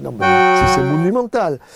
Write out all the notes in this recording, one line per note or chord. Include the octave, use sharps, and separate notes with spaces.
F#3 F#4 G5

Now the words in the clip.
Non, mmh. C'est monumental.